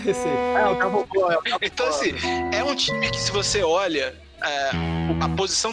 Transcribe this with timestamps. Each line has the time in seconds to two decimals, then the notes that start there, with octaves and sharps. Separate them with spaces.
0.11 B3
2.10 E2
2.23 C4 F4 E5 F#5 B5 B6
2.88 D3 A3 A#4 C#5 C6 B6
3.05 E1 A#2
3.51 G#1 A6 D7
4.73 E2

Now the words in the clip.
esse aí. É, eu tava boa, Então, assim, é um time que se você olha. É, a posição